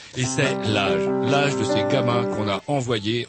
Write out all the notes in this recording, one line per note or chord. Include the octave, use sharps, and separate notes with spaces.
C3
G3
C3
G3
C3
G3
C3
D4
G3
G3
G3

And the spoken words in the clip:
Et c'est l'âge, l'âge de ces gamins qu'on a envoyés.